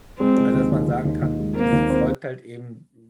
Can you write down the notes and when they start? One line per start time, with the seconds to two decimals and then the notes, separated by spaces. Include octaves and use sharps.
0.19 G#3 C4
0.37 G#3
0.54 D#2
0.71 D#2
0.88 D#2
1.05 D#2
1.22 D#2
1.39 G#3
1.56 A#3 C4
1.72 D#2
1.90 C4